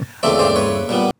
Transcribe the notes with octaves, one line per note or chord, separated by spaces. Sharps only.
D#2 C#3 E3 A3 C4 D5 E5
C5 D5
B4 C#5
A#2 G3 B3